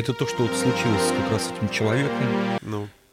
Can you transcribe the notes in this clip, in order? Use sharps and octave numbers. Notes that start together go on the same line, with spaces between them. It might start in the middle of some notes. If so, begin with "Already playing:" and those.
Already playing: A#4
G2 F3 C4
A#2 G3 A#3 C5
G4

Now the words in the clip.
Это то, что вот случилось как раз с этим человеком. Ну,